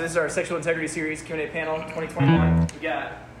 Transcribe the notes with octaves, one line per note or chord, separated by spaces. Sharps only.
C#3
E3
E2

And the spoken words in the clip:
this is our sexual integrity series Q&A panel 2021. We got